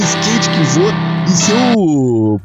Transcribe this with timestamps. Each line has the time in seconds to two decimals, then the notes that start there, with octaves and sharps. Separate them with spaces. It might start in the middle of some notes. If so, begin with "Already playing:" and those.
Already playing: E3 G3 D4 D5
1.41 D3 G3 D4 E5